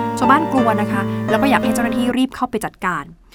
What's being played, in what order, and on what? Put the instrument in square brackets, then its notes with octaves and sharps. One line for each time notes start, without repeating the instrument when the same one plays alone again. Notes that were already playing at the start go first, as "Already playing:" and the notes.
Already playing: [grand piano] A2 A#3 D4 A#5
G3 A5
A2 D5
A2
A2 D#5
C4